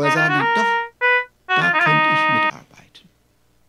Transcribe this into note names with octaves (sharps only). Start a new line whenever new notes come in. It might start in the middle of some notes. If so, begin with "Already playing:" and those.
D#4
F4
F#4
A#4
B4
F#4
F4
D#4
F4
D#4